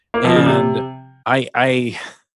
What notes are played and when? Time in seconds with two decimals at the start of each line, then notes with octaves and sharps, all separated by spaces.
0.14 A#3
0.25 F3
0.35 C#3
0.46 C3